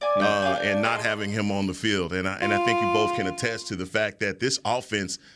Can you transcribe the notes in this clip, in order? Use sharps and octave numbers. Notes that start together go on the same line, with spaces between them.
D5 G#5
G6
G4 F5 G5 G#5
D4
G#4 A4 D#5 C6
F4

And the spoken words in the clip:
Mm-hmm. Uh, and not having him on the field, and I, and I think you both can attest to the fact that this offense